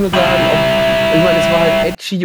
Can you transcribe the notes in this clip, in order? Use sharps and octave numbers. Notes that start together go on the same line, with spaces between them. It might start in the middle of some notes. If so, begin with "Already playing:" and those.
G3 E4